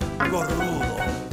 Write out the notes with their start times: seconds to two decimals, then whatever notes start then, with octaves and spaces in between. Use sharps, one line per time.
0.20 G#3 C#4 F4 F5
0.41 F5
0.60 F#5
0.81 F#5
1.00 F#5